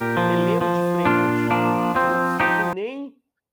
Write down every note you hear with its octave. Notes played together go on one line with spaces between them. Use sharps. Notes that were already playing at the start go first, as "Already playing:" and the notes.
Already playing: A#2 G4 A#4
F3
F3
A#2 D4 F4
F3 A#3 D4
F3 C4
F3 D#4 G4